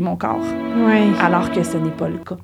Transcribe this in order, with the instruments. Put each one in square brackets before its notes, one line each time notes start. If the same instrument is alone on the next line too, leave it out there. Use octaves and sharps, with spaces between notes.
[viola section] E3 A#3 C#4 E4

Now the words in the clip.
mon corps. Oui. Alors que ce n'est pas le cas.